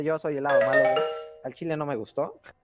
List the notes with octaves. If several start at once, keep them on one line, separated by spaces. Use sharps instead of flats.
C#5
E5
D#5
G5
A#4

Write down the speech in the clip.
Yo soy el lado malo, güey. Al chile no me gustó.